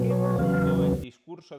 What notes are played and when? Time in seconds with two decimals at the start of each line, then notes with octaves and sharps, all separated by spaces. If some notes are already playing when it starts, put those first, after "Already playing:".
Already playing: B2 F#3 B3
0.10 C#5
0.38 E2 C#3 F#3 B3 F5